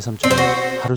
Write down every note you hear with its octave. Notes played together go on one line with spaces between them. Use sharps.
C4
C5
F#4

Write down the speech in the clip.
삼촌은 하루